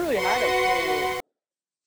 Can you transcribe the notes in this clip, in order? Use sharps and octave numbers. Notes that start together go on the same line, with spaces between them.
F#4 B4 F#5 C6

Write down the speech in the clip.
really had a full